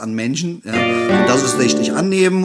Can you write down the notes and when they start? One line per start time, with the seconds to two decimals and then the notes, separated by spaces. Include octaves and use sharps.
0.73 A#2 D5 D#5 F5
1.09 G3 D4 F#4
1.54 D2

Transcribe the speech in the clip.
an Menschen, ja, sondern dass sie das richtig annehmen.